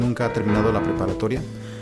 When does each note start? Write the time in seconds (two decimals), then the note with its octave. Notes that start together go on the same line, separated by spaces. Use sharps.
0.20 F#1 A#4
0.48 E2
0.77 E3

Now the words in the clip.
nunca ha terminado la preparatoria,